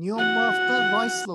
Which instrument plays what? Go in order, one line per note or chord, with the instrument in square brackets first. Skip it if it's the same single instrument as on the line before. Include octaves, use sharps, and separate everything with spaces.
[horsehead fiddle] F#4 F#5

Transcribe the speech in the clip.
Neon bu hafta Vice'la